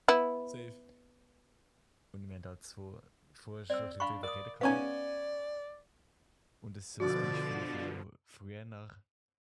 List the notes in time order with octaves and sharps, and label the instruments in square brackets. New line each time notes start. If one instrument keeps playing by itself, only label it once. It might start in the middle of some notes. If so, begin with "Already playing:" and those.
[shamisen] B3 E4
[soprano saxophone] C4 [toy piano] D5 E6
[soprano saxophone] D4 [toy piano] F5 B5 C#6
[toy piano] A#4 D#6 [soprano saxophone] D5
[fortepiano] B3 C#4 G#5 [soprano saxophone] D5 [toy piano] F5
[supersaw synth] B2 D3 F3 [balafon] F#4 [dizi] D5